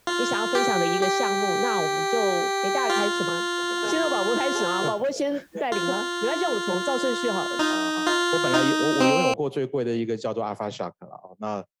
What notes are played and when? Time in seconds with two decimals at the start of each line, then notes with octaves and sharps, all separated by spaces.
0.07 F4
0.55 G4
1.01 G4
2.90 F4
5.72 F4
7.59 D#4
8.07 F4
8.54 D#4
9.00 C4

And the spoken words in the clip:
你想要分享的一个项目，那我们就没大开始吗？先从宝宝开始吗？宝宝先带领吗？没关系，我们从照顺序好了。啊好，我本来我我拥有过最贵的一个叫做 Alpha Shark 了哦，那。